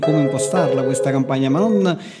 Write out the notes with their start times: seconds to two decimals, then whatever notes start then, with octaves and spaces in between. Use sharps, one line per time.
0.03 G#4 C5 E5
0.56 B4 C#5
1.51 B4 A#6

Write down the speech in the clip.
come impostarla questa campagna, ma non